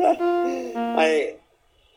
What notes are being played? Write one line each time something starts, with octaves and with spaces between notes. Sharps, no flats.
F4
A#3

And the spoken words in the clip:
I.